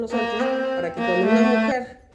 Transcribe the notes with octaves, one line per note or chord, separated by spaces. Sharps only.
A#3
C4
A#3
A3